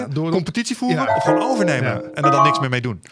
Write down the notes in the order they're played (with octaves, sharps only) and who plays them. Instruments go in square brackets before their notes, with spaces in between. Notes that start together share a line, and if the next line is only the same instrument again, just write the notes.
[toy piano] C#5 E5 F5 A5 A#5
D#4 F4 A4 C5 D5 F#5
C5
E4 C#5 F5 D#6
E5 G#5 C6 C#6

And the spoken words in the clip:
Ja, door- Competitie voeren Ja. of gewoon overnemen. En er dan niks meer mee doen.